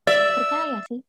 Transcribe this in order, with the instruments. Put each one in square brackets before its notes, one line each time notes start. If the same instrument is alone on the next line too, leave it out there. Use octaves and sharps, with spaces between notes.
[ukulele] D5 [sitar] E5 [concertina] E6 [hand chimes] A6